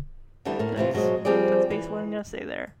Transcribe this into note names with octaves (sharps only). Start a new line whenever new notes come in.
D2 D3 E3 G3 A5
A2 A#4
A2 C3 E3 F4
B2 F#3 G#3 C5 D#5
F3 G3 C4 G#4 D5
E3